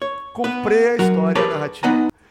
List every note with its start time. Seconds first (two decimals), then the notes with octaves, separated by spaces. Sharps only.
0.02 C#5
0.44 B3 B4
0.99 F#3 F#4 A#4
1.35 G4 G#4 A#4 B4 C#5 A5
1.83 B3 D#4 B4 F#5 G#5 A#5